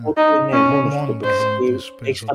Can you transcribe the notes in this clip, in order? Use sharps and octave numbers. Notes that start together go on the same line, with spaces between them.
D#4
C#4
C5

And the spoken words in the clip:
οπότε ναι, μόνος Μόνο το το παίξει. τερματίσεις Έχεις περισσότερο.